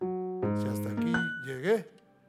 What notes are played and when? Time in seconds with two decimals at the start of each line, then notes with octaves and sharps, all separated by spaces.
0.01 F#3
0.43 G#2
0.97 A#3
1.14 F#6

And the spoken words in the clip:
si hasta aquí llegué,